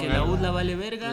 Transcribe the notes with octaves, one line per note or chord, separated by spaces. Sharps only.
G1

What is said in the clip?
Que la. UDLA vale verga.